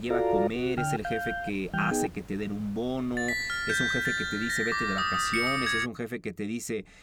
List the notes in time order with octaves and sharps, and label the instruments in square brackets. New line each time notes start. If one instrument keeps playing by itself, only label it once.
[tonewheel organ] F4 F#4 A4 D5 F5 A#5
F#4
D3 G5 F6
F5 G6
E3 G3 G5 F6 G6
B3 D#4 G#4 G5
[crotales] A6
B6
F6
G6
A6
A#6
D6
D#6
D#6
C#7
D#6
G#6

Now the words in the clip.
lleva a comer, es el jefe que hace que te den un bono, es un jefe que te dice vete de vacaciones, es un jefe que te dice